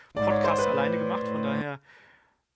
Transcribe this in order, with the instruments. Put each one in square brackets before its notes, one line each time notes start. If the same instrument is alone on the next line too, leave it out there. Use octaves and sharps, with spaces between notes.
[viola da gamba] G#2 [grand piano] D5
[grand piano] C#5
C5
B4
[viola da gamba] A2
A2